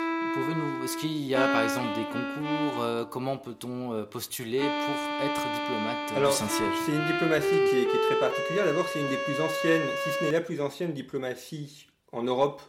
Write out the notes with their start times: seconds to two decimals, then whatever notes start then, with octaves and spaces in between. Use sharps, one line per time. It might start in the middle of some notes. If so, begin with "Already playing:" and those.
Already playing: E4
1.34 C#4
1.81 D4
2.12 C#4
2.42 D4
4.60 D4
6.46 E4
6.93 F4
7.40 G4
7.87 A4
8.33 C#5